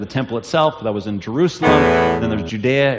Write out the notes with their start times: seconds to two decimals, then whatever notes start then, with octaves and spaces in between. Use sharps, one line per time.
1.63 E2 A2 E3 B3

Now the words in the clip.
the temple itself that was in Jerusalem, then there's Judea,